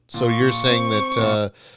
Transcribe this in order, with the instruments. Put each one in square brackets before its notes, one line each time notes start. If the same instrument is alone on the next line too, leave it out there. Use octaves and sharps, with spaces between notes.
[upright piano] A#2
[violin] C#6
[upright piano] A#2
C4
C4
A#2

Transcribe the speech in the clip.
So you're saying that uh,